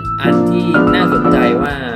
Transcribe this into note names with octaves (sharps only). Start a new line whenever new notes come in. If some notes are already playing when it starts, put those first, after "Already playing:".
Already playing: E6
F3 A#3 D4
F3 G#3 B3 D4 F6
E6
D#6
E6
F3 G#3 B3 D4 E6